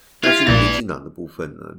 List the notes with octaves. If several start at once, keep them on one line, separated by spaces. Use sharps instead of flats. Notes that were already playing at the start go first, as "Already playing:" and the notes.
E4 F4 G4 F6 G#6 F7
A#1 A#2 E3 B3 D4 A6